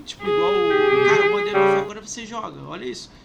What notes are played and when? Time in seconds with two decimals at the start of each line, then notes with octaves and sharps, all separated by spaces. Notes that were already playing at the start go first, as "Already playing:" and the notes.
0.22 G#4
0.70 G4
1.54 C#3 G3 G4